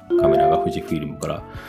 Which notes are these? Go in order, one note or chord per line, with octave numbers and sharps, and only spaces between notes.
F4
E5
G4
F5